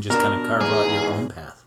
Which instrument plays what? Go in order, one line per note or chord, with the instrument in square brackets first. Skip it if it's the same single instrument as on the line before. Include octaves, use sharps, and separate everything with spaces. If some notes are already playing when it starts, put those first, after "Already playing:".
[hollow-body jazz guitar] B2 D4 [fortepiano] A#4
[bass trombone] E2 [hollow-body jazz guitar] G#2 [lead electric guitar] G#4